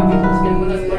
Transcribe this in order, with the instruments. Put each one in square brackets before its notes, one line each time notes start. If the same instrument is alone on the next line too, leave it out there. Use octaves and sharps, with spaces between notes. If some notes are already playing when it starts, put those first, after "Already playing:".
Already playing: [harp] G2 D#3 F#3 E4
A#4
B4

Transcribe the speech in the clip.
y que hicimos que cosas por